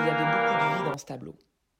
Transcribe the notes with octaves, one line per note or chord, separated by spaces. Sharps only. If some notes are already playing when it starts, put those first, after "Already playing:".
Already playing: E3 A#3 A#4
G3
C3
G3